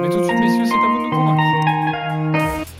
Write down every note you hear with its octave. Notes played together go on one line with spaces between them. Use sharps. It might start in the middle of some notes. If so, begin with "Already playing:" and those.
Already playing: F3
A#3 A#5
D#4 C6
D#3 C6
A#5
D#3
G#5
G#5
D#3 F5
D#4 D#5